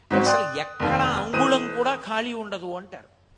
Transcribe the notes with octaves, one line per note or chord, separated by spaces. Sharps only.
G#2 F#3 C4 C#4
D5 G5 C6 D#6 F#6
F1 D#2
B1 E3 C5 D#6 D#7